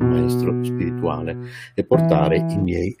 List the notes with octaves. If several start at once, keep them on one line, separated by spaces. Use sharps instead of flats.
B2
E3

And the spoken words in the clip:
maestro spirituale e portare i miei